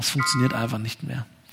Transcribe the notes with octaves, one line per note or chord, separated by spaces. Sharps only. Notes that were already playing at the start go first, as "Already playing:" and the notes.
C6 D#6 F6 B6 C#7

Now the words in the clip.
Es funktioniert einfach nicht mehr.